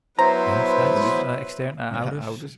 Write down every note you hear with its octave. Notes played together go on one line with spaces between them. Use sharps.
F#3 B3 E4 B4 C5 A#5